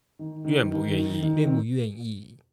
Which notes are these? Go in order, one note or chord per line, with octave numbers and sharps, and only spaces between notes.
D#3
D#3
D#3
D#3
D#3
C4